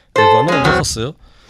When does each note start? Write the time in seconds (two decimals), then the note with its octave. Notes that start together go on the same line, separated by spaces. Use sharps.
0.16 A4 C5
0.48 G#3 C#4
0.64 E2 F#3 C4